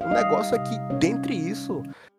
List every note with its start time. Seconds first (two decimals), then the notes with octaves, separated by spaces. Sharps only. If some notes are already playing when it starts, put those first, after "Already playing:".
0.01 F5
0.11 G3 D#4 D#5
0.51 C3
0.90 C#4 C#5
1.29 C3
1.70 D#3